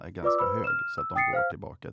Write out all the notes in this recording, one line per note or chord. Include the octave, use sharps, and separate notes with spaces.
F4 B4 D5 D6 E6
B4 C5 B5 E6
F6 E7
E6
G5 D#6 A6 C7 C#7
C5 F5 F6